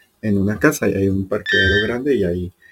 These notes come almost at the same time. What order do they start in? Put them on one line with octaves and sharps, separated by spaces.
A6 A#6 G6